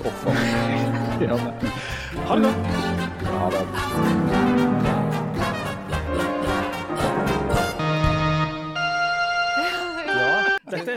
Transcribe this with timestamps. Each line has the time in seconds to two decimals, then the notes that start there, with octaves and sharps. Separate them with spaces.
0.21 A#2 C#3 C4
2.16 D3
2.32 A3
2.50 F#2
2.64 F2
2.79 G4
3.16 G1
3.89 D#2 A2 D3 E3 F#3 A3
4.24 D#2 A2 D3 D#3 G3 B3
4.67 A#2 D#3 G#3
5.18 G2
6.07 G#3 D4 F4 C5 C#5
6.89 A#2 D#3 D#5
7.03 G#2 C#4 F4 C5
7.16 C#2 F#2 D#3 F#4 A#4 D5
7.30 C#3
7.48 D4 A#4 F5
7.79 D#3
8.76 F5
10.08 G4